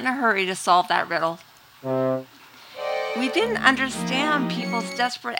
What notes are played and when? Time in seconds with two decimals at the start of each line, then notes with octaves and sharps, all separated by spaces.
1.84 C3
2.77 A4 C5 D5 D#5 F#5 G5
3.41 D2
3.92 F3 A#3 D#4 E4 G4 D#5
4.59 F#3 C#4 C#7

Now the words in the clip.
in a hurry to solve that riddle. We didn't understand people's desperate